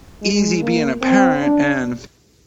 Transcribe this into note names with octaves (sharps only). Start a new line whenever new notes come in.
G#3
A#3
C4
D4